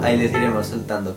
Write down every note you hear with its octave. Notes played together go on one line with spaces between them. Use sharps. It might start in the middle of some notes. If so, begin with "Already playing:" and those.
Already playing: G1 F2
A4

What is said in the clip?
ahí les iremos soltando